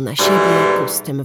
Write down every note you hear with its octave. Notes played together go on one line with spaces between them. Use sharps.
G#2 B2 D3 E3 G3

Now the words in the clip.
na siebie pustym